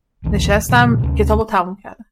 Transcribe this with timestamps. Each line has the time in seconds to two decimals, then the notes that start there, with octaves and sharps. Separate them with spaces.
0.25 A#1 D#2 E3
0.69 A#2 C#3 F3
0.99 D2 C3